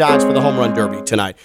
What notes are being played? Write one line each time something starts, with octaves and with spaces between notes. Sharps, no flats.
G#3 C4 G#4 C#5